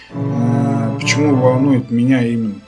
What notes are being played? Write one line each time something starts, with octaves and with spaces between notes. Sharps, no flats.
A#2 C#3 E3
A#2 D3 F#3